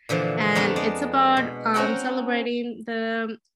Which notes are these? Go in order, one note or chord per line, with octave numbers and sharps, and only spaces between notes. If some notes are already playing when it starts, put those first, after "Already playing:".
A#2 D3 E3 F3
F2 A3 B3 D4 A#4 B5
G#3 D5
B2
C4 C#4 F#4 A#4 F#5 G5